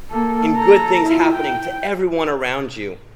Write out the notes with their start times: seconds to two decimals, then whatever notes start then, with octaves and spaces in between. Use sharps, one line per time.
0.10 A#3 A4
0.56 A4 A#5
1.04 E4 F4
1.34 G5